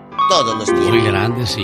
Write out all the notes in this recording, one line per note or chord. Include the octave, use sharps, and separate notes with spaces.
C#6 D#6
F4 G4